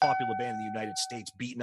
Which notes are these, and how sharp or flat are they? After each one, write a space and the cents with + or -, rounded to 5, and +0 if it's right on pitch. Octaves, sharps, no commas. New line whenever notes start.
F#5 +40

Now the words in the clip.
popular band in the United States, beating